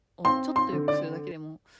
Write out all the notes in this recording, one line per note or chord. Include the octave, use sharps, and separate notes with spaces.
C4 C6
C6
D3
D5